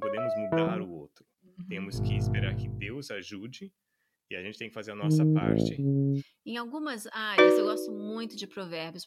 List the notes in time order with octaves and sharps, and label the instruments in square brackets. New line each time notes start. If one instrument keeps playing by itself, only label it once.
[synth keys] C#5
E5
E3
F#3
[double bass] G#1 B2
[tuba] D#3
A1
C#3
[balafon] D#4 F#4 B4 D5